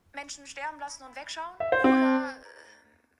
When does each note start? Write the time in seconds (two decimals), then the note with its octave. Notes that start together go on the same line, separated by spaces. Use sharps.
1.60 E5
1.72 C5
1.84 C4